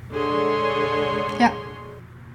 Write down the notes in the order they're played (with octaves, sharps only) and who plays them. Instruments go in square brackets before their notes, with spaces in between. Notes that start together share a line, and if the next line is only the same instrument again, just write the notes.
[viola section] D3 G#3 G#4 C#5 C6